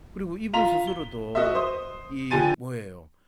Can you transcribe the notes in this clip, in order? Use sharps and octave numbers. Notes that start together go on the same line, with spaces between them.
F4 A#5 B6 F7
G7
F#4 D#5 E5
C5 D#6
D3 F3 G4 G#5 A6 D#7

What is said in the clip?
그리고 이분 스스로도 이 뭐예요?